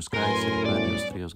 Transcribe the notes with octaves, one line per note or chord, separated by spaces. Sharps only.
F#2 A2 A#4 B4 G#5 C6
G3 B3 C#4 D5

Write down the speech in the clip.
skaits ir pēdējos trijos